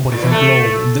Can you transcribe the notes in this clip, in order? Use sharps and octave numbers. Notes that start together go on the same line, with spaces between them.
A#2
E3
A3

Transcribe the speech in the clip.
por ejemplo, de